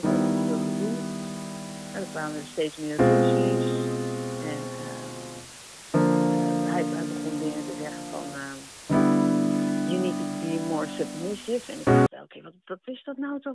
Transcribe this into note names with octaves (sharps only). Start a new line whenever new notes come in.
D#3 G3 B3 E4
B2 G#3 C4 F4
D3 F3 A#3
D3 G3 B3 E4 G4
B2 G#3 C#4 F#4